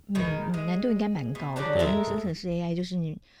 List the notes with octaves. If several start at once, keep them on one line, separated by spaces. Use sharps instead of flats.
B2 D#3 G#3 D#4
G#3
B2
C#3 F#3 G3 D4
G#3 A4 A#4 E5